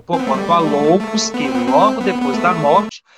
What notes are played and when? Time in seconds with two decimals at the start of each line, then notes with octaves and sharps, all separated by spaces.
0.13 C4
0.19 B3
0.27 A3
0.35 G3
0.59 G3
0.67 A3
1.00 A3
1.34 B3
1.45 C4
1.55 B3
1.67 C4
2.01 B3
2.22 B3
2.34 A3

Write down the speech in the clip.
porquanto há loucos que, logo depois da morte,